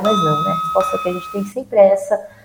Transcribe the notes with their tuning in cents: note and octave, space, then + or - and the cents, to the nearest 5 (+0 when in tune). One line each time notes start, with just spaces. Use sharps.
D#6 +40
D#6 +35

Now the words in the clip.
Mas não, né? A resposta que a gente tem sempre é essa